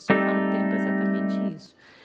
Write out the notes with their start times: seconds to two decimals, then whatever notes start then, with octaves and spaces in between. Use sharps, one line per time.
0.10 G3 A3 C4 D#4 G4 A4